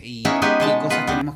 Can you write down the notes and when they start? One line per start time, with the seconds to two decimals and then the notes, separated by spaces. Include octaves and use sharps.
0.25 A#3 B3 C#4 D#4 E4
0.42 G#3 B3 D#4 G4 B4 G#5
0.60 B2 G#3 A5
0.90 B3 F4 B4
1.07 G3 B3